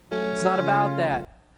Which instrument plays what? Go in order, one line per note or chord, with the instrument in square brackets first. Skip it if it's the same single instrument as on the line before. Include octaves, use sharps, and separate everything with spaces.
[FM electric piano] F#3 A3 [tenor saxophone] C#4
[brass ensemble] C#3 F4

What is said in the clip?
It's not about that.